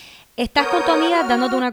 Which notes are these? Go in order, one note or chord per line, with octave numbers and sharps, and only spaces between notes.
B3 A#4 C#5 D#6 G6
F#4 F6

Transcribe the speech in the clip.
estás con tu amiga dándote una